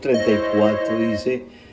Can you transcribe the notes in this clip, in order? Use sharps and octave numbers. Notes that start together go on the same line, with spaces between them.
E4 C5 C#5 D#5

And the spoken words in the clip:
34 dice,